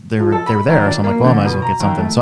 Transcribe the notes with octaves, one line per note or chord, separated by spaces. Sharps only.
F3
A4
B5
D#2
D4
A#3
D3
B2
A#5
D#2
A3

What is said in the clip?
they were they were there, so I'm like, well, I might as well get something. So